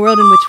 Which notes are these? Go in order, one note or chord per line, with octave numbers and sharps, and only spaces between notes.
D#6
D#6
D6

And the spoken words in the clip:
world in which